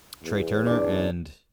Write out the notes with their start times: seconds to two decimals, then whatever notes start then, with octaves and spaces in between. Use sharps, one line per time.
0.23 E2
0.67 D4 D5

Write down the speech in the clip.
Trea Turner. And